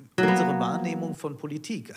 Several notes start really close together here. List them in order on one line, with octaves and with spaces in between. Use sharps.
F#3 A#3 B3